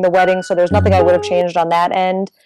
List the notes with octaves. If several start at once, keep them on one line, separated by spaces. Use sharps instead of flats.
F#6
F#2
G#4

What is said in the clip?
the wedding. So there's nothing I would have changed on that end.